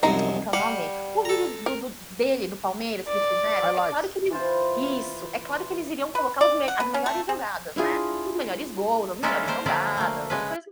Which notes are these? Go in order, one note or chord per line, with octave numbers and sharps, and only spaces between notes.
C2 F#2 F3 G#3 D#4 A#5
G3 F5 F#5
A4 A#5
A#4
D5
E3 F4 C5
B4
D5
F#5
B4
C#4
A3
C4
D4 E4 F4 G#4
G3 G#3 A#3 C#4 E4 F4
G3 A3 A#3 A#4 C5
D3 F3 F#3 E4 D5
A3 A#3
C#3 G#3 B4